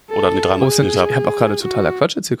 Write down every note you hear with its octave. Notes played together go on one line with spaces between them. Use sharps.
A4
G#4
F#4